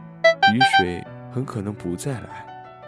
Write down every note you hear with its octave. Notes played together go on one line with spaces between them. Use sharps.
E5
G5
G5
G5